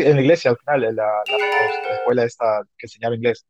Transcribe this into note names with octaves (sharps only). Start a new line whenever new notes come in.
G#4 G5 E7 F7
D5 G5 B5 F#6 C7 C#7
A4 F5 F#5 A#5 A6 D7
F#6 E7
A#4 C5 F#5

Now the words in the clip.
la iglesia al final, en la, la, los- la escuela esta que enseñaba inglés?